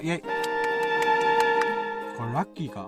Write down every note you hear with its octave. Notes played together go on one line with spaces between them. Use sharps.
A#4 A5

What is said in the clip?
イェイ。これラッキーか。